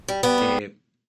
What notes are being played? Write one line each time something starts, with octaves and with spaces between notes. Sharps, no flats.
G3
G3 B3
C3